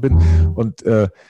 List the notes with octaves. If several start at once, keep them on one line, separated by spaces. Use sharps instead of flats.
E2 D#3 G3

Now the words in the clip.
bin. Und äh,